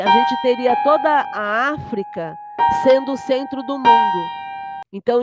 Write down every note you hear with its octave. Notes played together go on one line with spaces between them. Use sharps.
G5 A#5
G#5
G5 A#5
G5 A#5